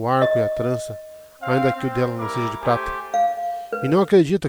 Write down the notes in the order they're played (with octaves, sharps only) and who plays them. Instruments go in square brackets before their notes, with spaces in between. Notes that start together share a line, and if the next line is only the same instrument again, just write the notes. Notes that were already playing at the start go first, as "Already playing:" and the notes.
[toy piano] D#5
[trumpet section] C4 F5
C4
G3 E4 A#4 D6
A3 G4 C5 G#5
[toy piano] F5
B4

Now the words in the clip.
o arco e a trança, ainda que o dela não seja de prata. E não acredita